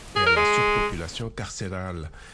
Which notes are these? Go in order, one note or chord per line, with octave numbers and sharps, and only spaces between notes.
G#4
A#4
G#3